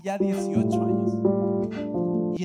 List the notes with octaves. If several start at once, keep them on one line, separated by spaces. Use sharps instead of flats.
G3
F4
A2
F4
G3
G3
G3
F4
A3
D4
F3
A3